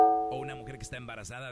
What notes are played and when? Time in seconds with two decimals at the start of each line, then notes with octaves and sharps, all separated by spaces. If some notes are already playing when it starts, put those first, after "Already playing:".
Already playing: E4 A4 C#5 F#5